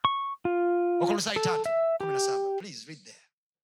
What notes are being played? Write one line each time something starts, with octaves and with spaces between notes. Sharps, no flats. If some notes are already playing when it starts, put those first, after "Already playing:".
C#6
F4
A4
E5
G4